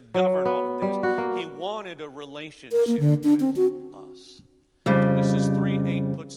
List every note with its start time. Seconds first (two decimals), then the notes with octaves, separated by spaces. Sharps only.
0.14 F#3
0.45 B3
0.82 G3
1.03 F#4
1.18 A#3
2.72 A#4
2.87 A#3
3.00 D3
3.24 D4
3.40 C4
3.56 F#4
4.86 F2 C#3 G3